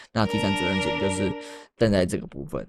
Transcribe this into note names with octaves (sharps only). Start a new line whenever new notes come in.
D4 A#4